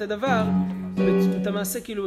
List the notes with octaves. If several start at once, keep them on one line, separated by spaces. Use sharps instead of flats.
F#2 C#3 F#3
F#3 C#4 G4 B4 D5